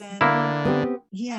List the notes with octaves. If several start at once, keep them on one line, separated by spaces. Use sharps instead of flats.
D3 A#3 E4
B3 C4 G4